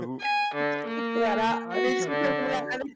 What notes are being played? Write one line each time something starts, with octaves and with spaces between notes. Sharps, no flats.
G#5
D3
A#3
F#4
D3